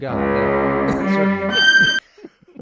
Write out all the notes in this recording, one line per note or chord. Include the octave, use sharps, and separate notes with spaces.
C#2
G3
G6